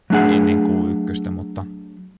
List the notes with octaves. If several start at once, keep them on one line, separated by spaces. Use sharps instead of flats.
F#3 A3 D4 G#4 F#5